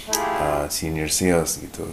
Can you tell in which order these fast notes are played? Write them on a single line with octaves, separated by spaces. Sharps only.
A3 E4 G#4 F4 G4